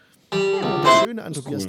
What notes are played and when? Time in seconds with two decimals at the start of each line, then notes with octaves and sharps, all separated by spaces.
0.32 G3
0.63 C#2
0.85 C4 E4 B4 C6